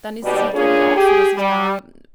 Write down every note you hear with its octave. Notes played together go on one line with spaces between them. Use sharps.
D#2 B2 G3
A#3 C#4 D4 F4 G#4
G4 G#4
G3